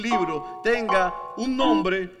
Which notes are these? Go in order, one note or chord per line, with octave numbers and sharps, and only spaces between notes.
F4 G#4 F#5 A#5 C#6
E5 G#5
B4 G5 G#5 C6 C#6
C#4 D#4 B4 E5 B5